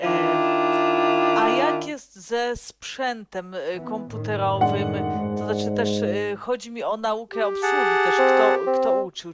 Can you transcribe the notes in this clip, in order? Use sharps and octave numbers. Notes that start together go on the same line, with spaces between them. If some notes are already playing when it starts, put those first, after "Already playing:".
D#3 D4 E4 F4
E3 B3
F#2 A2 D#3
G#3 D4 F#5
G#2
G4
G#4 F#5 A5
C4
C4